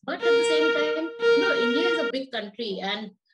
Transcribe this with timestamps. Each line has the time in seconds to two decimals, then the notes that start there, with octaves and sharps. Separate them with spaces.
0.22 A#4
1.22 A#4
1.55 A#4